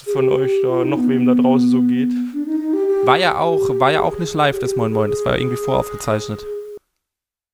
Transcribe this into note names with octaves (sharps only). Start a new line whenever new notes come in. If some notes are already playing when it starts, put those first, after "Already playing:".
G#4
G4
G4
F4
D#4
B3
B3
D4
D#4
D#4
G4
G4
G4
G4
G#4
G4
G4
G#4
G#4
G#4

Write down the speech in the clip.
von euch da noch wem da draußen so geht. War ja auch, war ja auch nicht live, das Moin Moin. Das war ja irgendwie voraufgezeichnet.